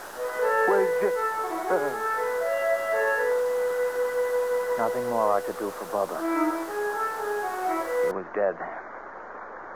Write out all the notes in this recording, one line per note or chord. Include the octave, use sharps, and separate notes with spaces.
B4 D#5
A4 C#5
B4
B4
A4
F#4
E4
F#4
G#4
A4
B4
C#5 E5
C#5 E5
A4 C#5
B4
E4
D#4
E4
G#4
A4
G#4
F#4
E4
C#5
B4